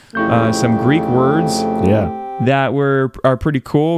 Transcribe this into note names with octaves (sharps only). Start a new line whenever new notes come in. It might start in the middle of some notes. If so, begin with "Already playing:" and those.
F2 C#3 A3 C4 E4 G4 C#6 G6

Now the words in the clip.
uh, some Greek words Yeah, that were are pretty cool.